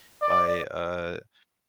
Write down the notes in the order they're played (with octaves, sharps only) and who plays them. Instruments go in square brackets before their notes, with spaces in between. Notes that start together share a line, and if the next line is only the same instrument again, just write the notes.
[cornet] D5